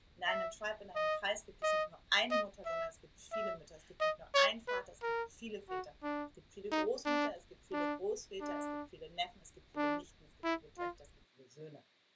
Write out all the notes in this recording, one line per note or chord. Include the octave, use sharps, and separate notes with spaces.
E5
D#5
D#5
D#5
E5
E5
D#5
C#5
B4
A#4
F#4
D4
D#4
D4
D4
D4
D4
E4
F4